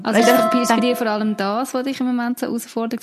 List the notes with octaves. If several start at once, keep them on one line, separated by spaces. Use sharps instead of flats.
F4 E5